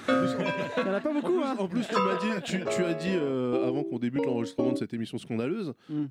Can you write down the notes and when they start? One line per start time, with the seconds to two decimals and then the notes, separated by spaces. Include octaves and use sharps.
0.08 C4 C5 D5 D#6
0.44 D5 B5 D7
0.78 B3
1.94 B4 B5 C6 D#6 E6
2.48 E3 A#3 F4
2.65 G#4 C#5 E5
3.06 C4 E4 B4
3.53 E4 G4
4.16 C#4 A#4
4.58 C#4 D#4 G4 C#5